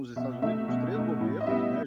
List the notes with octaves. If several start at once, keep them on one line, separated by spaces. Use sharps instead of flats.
B2 E5
A3 D#4 E5
B2
A3 D#4
A2
D#5
G3 B3 E5